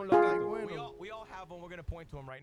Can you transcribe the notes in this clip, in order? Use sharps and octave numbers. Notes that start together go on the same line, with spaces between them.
F4 G#4